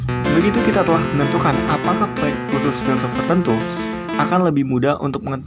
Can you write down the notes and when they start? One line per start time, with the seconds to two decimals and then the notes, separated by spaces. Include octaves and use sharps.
0.08 B2
0.24 A3 D4 F4 C5
0.41 B2
0.56 A3 D4 F4 C5
0.72 C3
0.88 F3 A3 E4
1.04 C3
1.21 F3 A3 E4
1.36 C3
1.53 F3 A3 E4
1.68 C3
1.84 F3 A3 E4
2.00 B2
2.16 A3 C4
2.33 B2
2.49 A3 C4
2.64 B2
2.81 A3 C4
2.97 B2
3.12 A3 C4
3.28 F3
3.45 A3 E4
3.60 F3
3.77 A3 E4
3.93 F3
4.09 A3 E4
4.25 F3